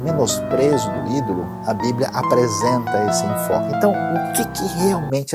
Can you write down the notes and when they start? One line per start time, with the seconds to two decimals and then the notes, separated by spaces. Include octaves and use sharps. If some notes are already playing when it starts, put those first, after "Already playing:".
Already playing: C#2 B2
0.08 G2 E5
0.29 D#5
0.51 E3 E5
0.73 A5
0.94 A#2
1.37 F#3
1.80 G#2 A#5
2.22 E3 C6
2.61 A#5
2.66 A#2 B5
2.87 F#5
3.08 F3 E5
3.30 D#5
3.52 A2 E5
3.73 F5
3.94 E3 F#5
4.16 G5
4.37 C2 G5
4.58 G#5
4.80 A#2 A5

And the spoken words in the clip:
menosprezo do ídolo, a Bíblia apresenta esse enfoque. Então, o que, que realmente